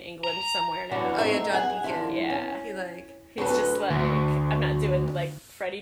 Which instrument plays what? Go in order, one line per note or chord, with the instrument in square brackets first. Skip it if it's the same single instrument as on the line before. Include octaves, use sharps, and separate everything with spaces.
[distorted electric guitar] A#5
[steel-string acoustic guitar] E3 F#3 B3 D4 F#4
A3 C4 D#4 E5
G#4 F#5 G#5
D3 F3 E4
C#4
D2 F#3 A4 B4
[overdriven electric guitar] D2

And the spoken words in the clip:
England somewhere now? Oh yeah, John Deacon. Yeah. He like He's just like, I'm not doing like Freddie